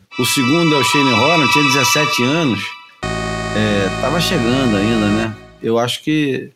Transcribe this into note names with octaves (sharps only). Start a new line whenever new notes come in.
B5 D6 E6
A1 F#4 D#5